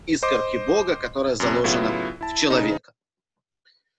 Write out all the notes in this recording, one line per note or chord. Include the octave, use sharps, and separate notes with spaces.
C5 D#5 C6 D6
F#2 C3
A2 C#3 F#3 B3 E4 F4
E4 A5
C#3 D#4